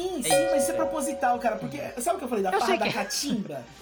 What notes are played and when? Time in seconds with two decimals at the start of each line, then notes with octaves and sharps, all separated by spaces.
0.30 C#5 F#5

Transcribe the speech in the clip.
Sim, É sim, isso, mas isso é proposital, cara. Porque, sabe o que eu falei da Eu farra da que- catimba?